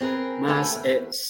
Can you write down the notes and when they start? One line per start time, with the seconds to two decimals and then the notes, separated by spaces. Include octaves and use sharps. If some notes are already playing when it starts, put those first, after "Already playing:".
0.01 C4 G#4 A#4 B4
0.47 D2 A3 A4 B4 G5 G#5
0.75 E2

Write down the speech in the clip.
Mas é,